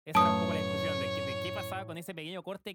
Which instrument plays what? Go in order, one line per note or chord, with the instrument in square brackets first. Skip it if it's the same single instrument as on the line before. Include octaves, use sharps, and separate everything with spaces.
[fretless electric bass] F#2 [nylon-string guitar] A2 B4 F5 [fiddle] C#5 [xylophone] A5 D#6